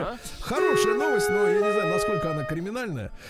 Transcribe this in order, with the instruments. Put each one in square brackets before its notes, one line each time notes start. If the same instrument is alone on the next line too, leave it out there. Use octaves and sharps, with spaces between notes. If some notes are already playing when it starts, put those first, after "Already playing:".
[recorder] F#4 [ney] G#4
[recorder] F#5
D#5